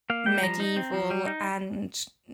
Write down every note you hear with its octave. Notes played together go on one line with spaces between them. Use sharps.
A#3 F5
G3 G5
F3 A#5
D#4
C4
F3
G3
D#4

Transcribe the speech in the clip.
medieval and